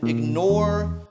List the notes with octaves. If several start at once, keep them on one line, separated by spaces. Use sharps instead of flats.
A#2
E2